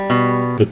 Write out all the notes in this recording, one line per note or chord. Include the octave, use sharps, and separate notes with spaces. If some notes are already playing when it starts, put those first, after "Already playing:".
Already playing: G3
B2